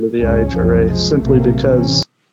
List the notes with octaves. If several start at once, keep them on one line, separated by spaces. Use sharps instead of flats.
C#2 F#2 A2 G#3 C#4
B1 F2 C3 F3
F3 G#3
A#1 A2 C3 F#3 A3 A#3
A2 C3 E3 C#4